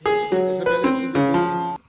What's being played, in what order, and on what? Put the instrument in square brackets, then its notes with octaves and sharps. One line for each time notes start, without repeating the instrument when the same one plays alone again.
[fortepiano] G#4
F#3
B4
C4
C#3
F3